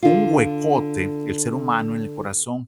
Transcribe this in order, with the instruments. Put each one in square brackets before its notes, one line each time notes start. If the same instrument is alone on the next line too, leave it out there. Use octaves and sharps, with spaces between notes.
[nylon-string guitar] D3 F4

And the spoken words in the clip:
un huecote, el ser humano, en el corazón